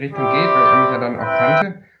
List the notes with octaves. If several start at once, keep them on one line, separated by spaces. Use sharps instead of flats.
G3 C4 E4 G4
C4 E4 B4 E5 G5